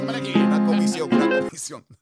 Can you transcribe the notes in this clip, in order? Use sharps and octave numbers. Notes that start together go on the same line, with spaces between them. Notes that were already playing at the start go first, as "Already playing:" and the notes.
Already playing: C#3 G3 C4
F3 G#3 C4 F4
G#3 A#3 C4 F4
E4
C5